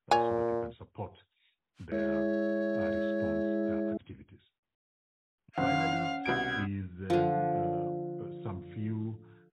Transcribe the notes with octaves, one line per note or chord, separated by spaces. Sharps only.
A#2 C#5 G#5
G#3 E4 C#5
F#1 C#4 F5 F#5
C2 B2 G#6 D7
D3 F3